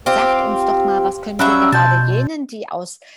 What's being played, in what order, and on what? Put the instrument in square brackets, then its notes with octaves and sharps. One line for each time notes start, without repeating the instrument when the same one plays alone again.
[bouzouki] C4 F4 G4
[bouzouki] F#3 G3 E5 [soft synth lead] C#4 [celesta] F5 B5 F#6
[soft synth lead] B2 [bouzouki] A5 [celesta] C6 G6 A6